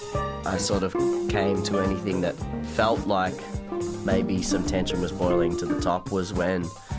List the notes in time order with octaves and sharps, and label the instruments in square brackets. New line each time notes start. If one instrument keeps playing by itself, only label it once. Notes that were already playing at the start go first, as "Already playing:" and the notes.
Already playing: [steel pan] G#4
D5
B4
F4
G#4
D5
B4
A#3
D4
A#4
F4
A#3
D4
A#4
F4
D4